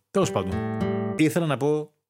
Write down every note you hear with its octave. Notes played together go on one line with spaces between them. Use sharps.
G3
A2
G3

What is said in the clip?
Τέλος πάντων, ήθελα να πω